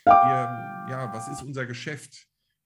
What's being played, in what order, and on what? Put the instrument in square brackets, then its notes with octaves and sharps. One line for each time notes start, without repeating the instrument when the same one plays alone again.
[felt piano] F5 G5 D6